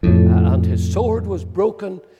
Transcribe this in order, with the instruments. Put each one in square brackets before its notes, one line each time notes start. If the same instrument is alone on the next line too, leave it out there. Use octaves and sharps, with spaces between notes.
[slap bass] F2 A2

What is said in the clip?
uh, and his sword was broken